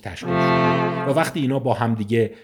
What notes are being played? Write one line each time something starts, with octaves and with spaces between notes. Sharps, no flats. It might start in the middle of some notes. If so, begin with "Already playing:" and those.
C3 F3 A3